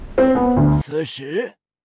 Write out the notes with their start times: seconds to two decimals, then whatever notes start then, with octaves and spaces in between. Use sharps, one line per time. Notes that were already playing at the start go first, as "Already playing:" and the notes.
0.18 C4
0.35 B3
0.56 D2